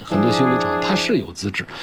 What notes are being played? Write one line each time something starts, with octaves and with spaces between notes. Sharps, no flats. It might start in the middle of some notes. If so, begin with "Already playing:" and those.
F3 D4 E4 G#4 C5